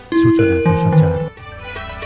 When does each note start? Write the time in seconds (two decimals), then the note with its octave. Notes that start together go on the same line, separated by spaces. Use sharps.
0.12 E4
0.39 A#4
0.66 E3
0.92 D#3